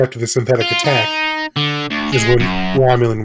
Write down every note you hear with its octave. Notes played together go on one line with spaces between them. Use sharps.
F4
D#4
D3
D2
G#3
F#2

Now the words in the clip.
after the synthetic attack is when Romulan